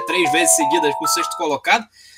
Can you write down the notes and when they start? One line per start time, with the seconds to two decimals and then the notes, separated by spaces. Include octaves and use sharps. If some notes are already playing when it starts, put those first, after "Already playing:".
Already playing: F4 A#4 C#5 C6
0.09 B5
0.25 F#5
0.41 E5
0.61 A5
0.73 A#5
1.04 E6
1.20 D#6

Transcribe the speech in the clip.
Três vezes seguidas com o sexto colocado.